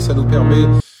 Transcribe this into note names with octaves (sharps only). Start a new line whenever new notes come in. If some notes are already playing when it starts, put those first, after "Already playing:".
Already playing: A#1 A#2
D#3